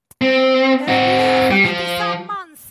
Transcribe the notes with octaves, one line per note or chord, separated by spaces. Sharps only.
C4
C4 F#4
G3
F3